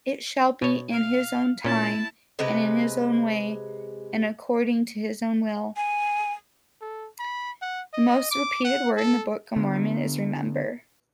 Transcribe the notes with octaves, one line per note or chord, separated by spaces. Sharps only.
B2 C#5
F5
A#2 C#4 E4 A5
C3 G#3 B4
G#5
A4
B5
F#5
D#5
D6
F#5
A4
D3 B3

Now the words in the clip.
it shall be in his own time, and in his own way, and according to his own will. The most repeated word in the Book of Mormon is remember.